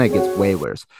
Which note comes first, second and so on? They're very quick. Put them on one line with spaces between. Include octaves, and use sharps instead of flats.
G#4 C4 C#5 F#4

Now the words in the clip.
it gets way worse.